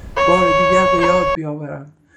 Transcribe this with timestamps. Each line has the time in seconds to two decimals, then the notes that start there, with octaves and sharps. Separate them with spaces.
0.17 C#5
1.00 C#5